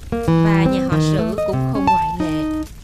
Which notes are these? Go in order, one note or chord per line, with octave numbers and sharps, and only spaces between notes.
A#3
E3
C4
D#3
A3
D#5
C3
C#4
A5
D#4